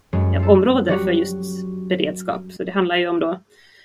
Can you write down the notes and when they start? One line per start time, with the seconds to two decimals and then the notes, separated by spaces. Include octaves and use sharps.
0.13 F#2 F#3 G#3
0.40 F4 A4
0.88 F#3 G3 F#4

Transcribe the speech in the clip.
eh, område för just beredskap. Så det handlar ju om då